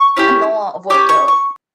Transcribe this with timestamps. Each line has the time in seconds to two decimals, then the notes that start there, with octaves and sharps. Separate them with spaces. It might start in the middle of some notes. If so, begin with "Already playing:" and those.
Already playing: C#6
0.17 C#4 E4 G4
0.90 C#4 E4 G4 D6
1.09 C#6
1.28 C#6